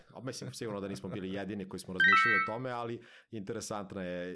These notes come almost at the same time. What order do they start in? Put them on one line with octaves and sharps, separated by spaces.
G6 A#6 B6 E6 C#7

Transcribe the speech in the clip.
A mislim, sigurno da nismo bili jedini koji smo razmišljali o tome, ali interesantna je